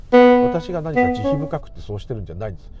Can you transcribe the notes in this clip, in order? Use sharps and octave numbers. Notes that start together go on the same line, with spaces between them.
B3
B3
C#4